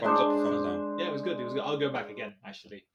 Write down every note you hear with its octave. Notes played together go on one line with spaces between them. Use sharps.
G#3 D4 C5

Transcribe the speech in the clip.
thumbs up or thumbs down. Yeah, it was good. It was good. I'll go back again actually.